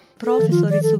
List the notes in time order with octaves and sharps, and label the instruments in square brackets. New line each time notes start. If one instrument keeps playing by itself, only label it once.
[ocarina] A4
[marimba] D#3 F3
[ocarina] F4
D5
A4